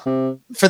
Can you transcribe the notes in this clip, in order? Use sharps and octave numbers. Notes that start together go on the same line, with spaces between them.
C3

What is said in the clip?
for